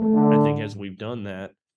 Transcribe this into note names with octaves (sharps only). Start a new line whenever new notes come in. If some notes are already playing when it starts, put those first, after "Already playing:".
Already playing: A3
D3